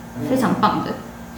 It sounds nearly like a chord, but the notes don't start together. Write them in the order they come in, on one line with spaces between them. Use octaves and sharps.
B2 D3 D4 G#3 B3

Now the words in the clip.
非常棒的。